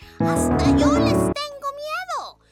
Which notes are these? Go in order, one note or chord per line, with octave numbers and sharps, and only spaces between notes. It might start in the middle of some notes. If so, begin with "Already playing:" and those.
E3
E1
D2
C#3
D4
A2
F#3